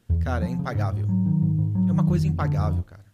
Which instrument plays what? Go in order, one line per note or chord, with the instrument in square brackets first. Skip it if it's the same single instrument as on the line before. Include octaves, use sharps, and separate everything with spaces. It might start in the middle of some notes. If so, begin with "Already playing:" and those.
[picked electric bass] E2
E2
F3
C#3
G#2
G#2
F#3
D#3
G#2
G#2
F#3
D#3
F1
F1
D3
F2